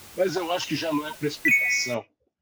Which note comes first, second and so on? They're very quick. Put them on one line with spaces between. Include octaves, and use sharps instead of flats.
B6 D#7 C#7